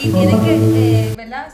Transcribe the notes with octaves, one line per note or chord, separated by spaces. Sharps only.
A2
F#3
G#2
A3
A2